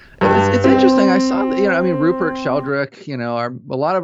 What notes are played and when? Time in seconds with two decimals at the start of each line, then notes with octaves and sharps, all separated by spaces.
0.21 G2
0.64 C4